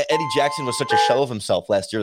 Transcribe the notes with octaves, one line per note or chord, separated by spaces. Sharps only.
A5 C6
A4 B4 G#5 G6 A6